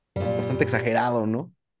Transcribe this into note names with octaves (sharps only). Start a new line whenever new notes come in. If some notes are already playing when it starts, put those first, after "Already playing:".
F#2 A#2 G3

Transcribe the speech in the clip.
pues bastante exagerado, ¿no?